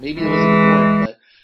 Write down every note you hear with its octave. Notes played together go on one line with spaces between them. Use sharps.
E3 G#3